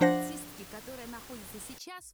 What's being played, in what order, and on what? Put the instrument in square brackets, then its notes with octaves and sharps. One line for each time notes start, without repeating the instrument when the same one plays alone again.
[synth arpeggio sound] F3 D4 C5 F#5 A#6